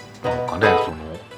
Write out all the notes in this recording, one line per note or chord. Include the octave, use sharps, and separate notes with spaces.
B2 B4 D#5 A#5
G#4 A4 B4 D#5 E5 F#5